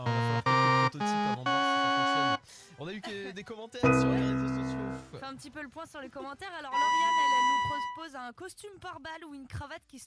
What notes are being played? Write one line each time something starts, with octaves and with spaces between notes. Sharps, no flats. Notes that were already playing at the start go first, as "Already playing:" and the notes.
A#2
C3 A#4 D6
G#3
C#4 F#5
C2 B4 D#6 D#7
B5